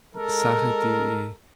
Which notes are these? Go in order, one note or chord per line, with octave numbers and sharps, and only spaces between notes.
G#3 A4 A#4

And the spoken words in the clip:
Sache, die